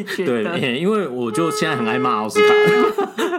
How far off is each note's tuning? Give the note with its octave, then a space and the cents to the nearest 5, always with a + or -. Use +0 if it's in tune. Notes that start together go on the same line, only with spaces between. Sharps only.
G#4 +45
G#4 +20